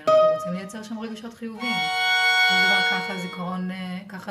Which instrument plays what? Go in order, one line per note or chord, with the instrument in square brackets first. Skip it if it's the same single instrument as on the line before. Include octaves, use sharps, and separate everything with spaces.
[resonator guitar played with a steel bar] D#5
[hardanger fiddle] A#4 C#6 [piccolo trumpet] F#5